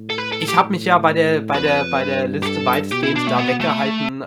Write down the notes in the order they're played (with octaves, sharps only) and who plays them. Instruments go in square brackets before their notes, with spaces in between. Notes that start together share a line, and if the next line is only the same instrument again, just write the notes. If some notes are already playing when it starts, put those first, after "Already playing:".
Already playing: [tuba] A2
[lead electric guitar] A4
B4
A4
G4
[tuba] A2
[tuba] F2 [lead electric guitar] B4
[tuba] G2
[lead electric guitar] G4
A4
[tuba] B2 [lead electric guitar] G4
[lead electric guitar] E4
D4
A3
B3
A3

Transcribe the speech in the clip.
ich habe mich ja bei der, bei, der, bei der Liste weitestgehend da weggehalten, äh,